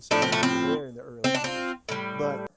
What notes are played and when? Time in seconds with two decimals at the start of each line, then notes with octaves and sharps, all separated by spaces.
0.11 A2 F3 A3 D4
0.22 C4
0.32 A3
0.43 C4
1.24 C4
1.35 D4
1.44 C4 F4
1.89 A2 G3